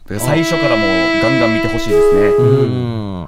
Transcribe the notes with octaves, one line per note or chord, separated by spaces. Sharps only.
E4
G#4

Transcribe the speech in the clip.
で最初からもうガンガン見てほしいですね、うん。